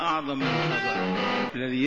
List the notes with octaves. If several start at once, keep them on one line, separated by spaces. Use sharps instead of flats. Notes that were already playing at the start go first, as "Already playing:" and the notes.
D#3 E3 F4 A#4
G4
F#2
G#2 G3 B3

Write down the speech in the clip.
أعظم من الخبر الذي